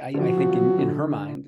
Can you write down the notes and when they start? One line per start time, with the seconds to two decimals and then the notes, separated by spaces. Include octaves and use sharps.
0.14 D3
0.19 F3 F#4
0.37 F3
0.50 F3
0.54 F#3
0.67 F3
0.78 D3